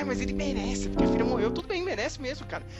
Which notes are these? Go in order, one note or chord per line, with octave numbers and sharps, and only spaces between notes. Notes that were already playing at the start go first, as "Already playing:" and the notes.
Already playing: G2
B2 F#3 A3 C#4 E4